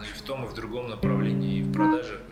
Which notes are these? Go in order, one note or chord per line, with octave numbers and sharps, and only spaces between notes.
C#3 G3
D#4